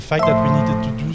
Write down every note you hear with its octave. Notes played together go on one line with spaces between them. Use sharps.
A2 F3 E5 C6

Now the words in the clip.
fact that we needed to do